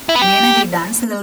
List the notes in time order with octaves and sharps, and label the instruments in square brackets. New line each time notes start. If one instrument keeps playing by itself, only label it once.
[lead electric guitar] E4
B3
G4